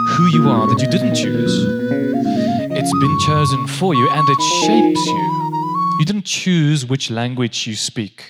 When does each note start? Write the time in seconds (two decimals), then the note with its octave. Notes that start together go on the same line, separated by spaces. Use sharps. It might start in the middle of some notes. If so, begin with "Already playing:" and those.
Already playing: A#2 D#6
0.33 A#2 D#6
0.45 G#2
0.56 B2 C#6
0.68 C#3
0.78 B2 D#5
0.90 A#2
1.02 B2
1.12 D#3
1.23 B2 B4
1.35 A#2
1.46 F#2
1.58 G#2
1.69 A#2
1.79 B2
1.91 C#3
2.02 B2
2.13 A#2 F5
2.25 G#2 F5
2.36 A#2 D#5
2.47 B2 F5
2.59 C#3 D#5
2.70 F3 D#5
2.81 C#3 F5
2.92 F#2 D#6
3.04 G#2 C#6
3.50 C#3
3.94 C#6
4.17 C#6
4.39 D#3 B5
4.51 F3
4.62 D#3 G#5
4.73 F3
4.84 D#3
4.95 B5
5.06 D#3 B5
5.18 A#5
5.29 B5
5.41 A#5
5.52 A#5
5.63 B5
5.75 C#6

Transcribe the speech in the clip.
who you are that you didn't choose. It's been chosen for you and it shapes you. You didn't choose which language you speak.